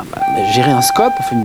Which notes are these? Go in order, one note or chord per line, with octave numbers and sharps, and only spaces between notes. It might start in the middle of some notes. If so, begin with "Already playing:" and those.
G5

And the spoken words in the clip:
gérer un scope,